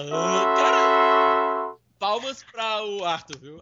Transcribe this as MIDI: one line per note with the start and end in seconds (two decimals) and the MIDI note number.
0.14 1.70 61
0.14 1.70 66
0.14 1.70 69
0.14 1.70 76
0.14 1.70 83
0.14 1.70 84